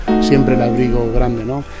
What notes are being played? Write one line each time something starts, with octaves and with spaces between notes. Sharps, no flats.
A3 D#4 F#4
C4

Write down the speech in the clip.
siempre el abrigo grande, ¿no?